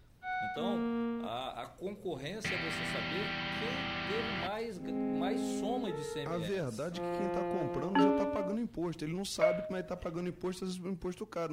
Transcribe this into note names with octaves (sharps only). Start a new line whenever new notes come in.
F#5
A#3
E2 G3
G#3 C4
A4 A#4
F3
C#4 D4 G#4
D#5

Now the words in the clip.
Então, a, a, concorrência é você saber quem teve mais, mais soma de CMS. A verdade é que quem está comprando já está pagando imposto. Ele não sabe como é que está pagando imposto, às vezes imposto caro.